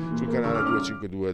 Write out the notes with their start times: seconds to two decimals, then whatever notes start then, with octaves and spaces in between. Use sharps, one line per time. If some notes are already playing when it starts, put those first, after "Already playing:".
Already playing: E3
0.10 A#2
0.28 A#3
0.44 D3 C#6 E6
0.55 D6 F6
0.60 C#4
0.66 D6 F6